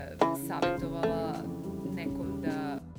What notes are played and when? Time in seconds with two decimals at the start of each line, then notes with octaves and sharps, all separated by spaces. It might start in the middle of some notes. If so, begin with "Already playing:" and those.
0.21 C#3 E3
0.42 E3
0.62 C#3 F3
0.83 C#3
1.03 F2 A3
1.24 E3
1.44 F2
1.65 G3
1.85 C#3
2.05 C#3
2.26 G3
2.46 C#3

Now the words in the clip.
savjetovala nekom da